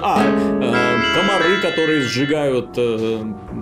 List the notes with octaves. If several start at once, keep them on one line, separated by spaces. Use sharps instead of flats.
G#3 A3 C#4
E4 F6 C7 E7
C7 E7 F#7
G6 A6 B6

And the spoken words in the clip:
А, э, комары, которые сжигают э,